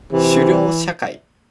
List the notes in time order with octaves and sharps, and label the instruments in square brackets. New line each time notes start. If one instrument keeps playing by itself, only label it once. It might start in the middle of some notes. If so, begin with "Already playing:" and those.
[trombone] C3 [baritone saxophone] E3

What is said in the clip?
狩猟社会、